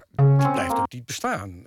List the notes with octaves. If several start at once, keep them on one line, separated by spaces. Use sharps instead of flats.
C#3 C#4
C#4
C4
A#3